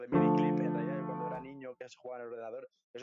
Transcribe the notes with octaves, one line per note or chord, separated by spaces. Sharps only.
D3 F3 A3